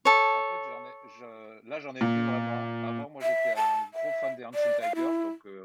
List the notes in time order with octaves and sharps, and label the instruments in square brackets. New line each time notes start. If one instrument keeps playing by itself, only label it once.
[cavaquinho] A4 C#5
[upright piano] A#2
[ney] E5
A5
E5
D5
F5
E4